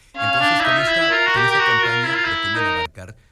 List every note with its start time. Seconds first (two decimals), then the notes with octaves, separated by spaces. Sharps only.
0.16 C#4 F5
0.32 C#4
0.40 D4
0.60 E4
0.63 D#4 E5
0.78 F4
0.88 E4
1.00 E4
1.11 F4 A#4
1.27 F#4
1.36 G4
1.50 G4
1.59 F#4
1.83 F4
2.06 E4
2.16 F4
2.24 E4
2.55 D#4 A#4